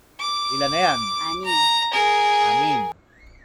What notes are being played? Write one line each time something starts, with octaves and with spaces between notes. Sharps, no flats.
D6
A#5
G#4 A#4